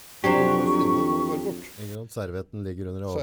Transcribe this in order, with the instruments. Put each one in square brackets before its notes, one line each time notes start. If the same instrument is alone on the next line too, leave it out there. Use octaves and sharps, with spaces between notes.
[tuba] F2 [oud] F#3 D4 C5 [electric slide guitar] G4 [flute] C#6